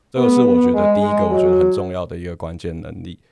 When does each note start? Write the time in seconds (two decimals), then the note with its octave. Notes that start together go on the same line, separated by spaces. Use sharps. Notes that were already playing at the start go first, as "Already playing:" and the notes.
0.17 B3
0.45 B3
0.74 G#3
1.01 G#3
1.31 F#3